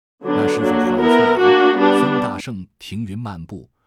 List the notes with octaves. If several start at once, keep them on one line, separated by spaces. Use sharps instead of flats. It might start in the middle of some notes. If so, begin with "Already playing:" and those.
D3 F#3 B3 D4
F#3 A#3 D4
B3 E4 A#4
A#3 D4 F#4
G3 B3 D4